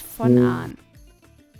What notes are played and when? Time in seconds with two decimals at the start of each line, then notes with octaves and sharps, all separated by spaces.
0.24 B2